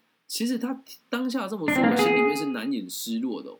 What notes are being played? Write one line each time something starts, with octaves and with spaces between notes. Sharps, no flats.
D4
C4
A#3
B3
G#4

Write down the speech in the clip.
其实他当下这么说，我心里面是难掩失落的。